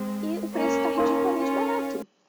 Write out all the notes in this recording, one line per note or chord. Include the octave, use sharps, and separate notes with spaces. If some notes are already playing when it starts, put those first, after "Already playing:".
Already playing: G#3 C4
A#3 C#4
A#3 C#4 D#4 A#4 F5 C6
C#4 F4